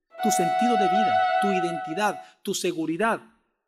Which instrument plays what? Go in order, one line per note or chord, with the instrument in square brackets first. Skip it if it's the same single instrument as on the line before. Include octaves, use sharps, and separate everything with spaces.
[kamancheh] E5 F#5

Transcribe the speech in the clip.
tu sentido de vida, tu identidad, tu seguridad,